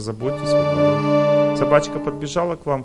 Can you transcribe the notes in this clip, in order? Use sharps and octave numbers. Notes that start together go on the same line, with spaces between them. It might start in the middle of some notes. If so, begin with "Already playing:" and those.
D3 G#3 D4 D5